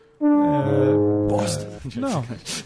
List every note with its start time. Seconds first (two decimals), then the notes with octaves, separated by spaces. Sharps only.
0.22 D4
0.62 G#2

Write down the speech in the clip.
É, Bosta. é, não,